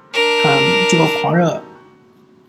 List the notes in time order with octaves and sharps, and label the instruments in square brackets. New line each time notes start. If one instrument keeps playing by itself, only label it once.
[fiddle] D4 A#4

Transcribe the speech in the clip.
嗯，这个狂热，